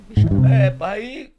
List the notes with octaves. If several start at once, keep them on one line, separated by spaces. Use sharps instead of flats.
G#2
E3
G2
C3